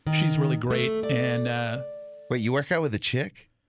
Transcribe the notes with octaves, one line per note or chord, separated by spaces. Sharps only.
D#3
A3
D5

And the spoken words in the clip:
She's really great, and uh, Wait, you work out with a chick?